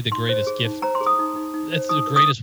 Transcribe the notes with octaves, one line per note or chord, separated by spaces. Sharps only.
D#4 C6
C5
G#4
D#4
C5 A#5
C6
G#4
D#6
D#4
D#4
D#4
C5
D#4 D#6
A#4
D#6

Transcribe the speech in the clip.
the greatest gift. That's the greatest